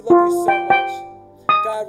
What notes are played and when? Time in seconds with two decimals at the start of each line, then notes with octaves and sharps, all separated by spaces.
0.10 F4
0.48 G5
0.70 G5
1.49 D#6